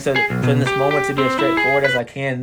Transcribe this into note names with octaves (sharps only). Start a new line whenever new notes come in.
G#4
B1
B2
G4
G4
C4
E4
G#4
B4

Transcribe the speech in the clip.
So so in this moment to be as straightforward as I can.